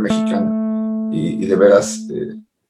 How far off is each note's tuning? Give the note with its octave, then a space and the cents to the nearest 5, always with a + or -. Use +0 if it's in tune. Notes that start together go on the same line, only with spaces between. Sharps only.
A3 -5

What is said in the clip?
mexicana y, de veras eh,